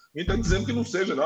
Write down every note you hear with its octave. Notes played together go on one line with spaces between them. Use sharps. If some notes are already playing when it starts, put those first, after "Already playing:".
D1
G#2 D3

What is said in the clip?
Ninguém está dizendo que não seja, não.